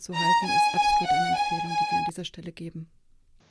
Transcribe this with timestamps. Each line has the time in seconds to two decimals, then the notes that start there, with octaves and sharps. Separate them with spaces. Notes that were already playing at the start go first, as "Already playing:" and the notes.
0.15 A#5
0.45 G#5
0.76 G#5
1.06 F#5
1.36 G#5
1.67 G#5